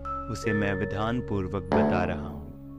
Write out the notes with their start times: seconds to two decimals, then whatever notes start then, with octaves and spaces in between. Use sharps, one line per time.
0.05 E6
0.44 A#4 A6
1.72 D2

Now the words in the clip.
उसे मैं विधान पूर्वक बता रहा हूँ।